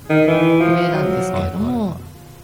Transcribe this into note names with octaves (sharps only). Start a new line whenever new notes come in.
D#3
E3
F3
F#3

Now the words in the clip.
上なんですけれども、